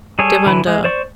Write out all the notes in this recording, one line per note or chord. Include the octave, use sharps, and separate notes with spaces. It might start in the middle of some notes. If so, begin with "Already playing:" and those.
G3 G#4 A4 C#5
D3 E3 B5
G#3
C5 D5 C#6